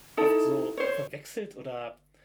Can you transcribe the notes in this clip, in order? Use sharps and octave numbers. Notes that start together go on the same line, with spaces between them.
D#4 E4 A4
C5 C#5